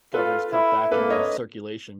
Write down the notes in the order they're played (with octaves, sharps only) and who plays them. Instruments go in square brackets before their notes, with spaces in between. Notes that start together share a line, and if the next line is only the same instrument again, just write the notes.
[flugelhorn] F4 [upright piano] A4 B4
[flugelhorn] E4
[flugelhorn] A#3 [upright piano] A4 B4
[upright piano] C#5 D#5